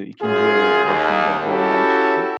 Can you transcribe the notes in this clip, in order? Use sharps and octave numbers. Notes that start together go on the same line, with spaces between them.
F#2 F4 G#4
D#2
C#4 E4 F#4 G4 A4